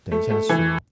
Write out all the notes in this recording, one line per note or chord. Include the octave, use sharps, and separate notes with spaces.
A3
A3
E3